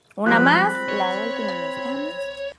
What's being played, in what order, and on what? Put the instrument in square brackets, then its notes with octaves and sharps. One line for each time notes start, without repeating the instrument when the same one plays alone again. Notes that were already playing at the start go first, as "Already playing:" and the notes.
[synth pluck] F3 G3 G#3 [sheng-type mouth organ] C4 B5 [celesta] F#6
[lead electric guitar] C#5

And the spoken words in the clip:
Una más, la última y nos vamos.